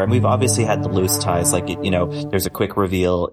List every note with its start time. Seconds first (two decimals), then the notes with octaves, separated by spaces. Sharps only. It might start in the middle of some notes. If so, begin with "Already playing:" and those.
0.07 G#2 D3